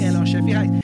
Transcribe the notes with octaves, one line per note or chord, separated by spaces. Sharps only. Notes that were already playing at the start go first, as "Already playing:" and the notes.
Already playing: A2 F3 A#3 C#4
D#4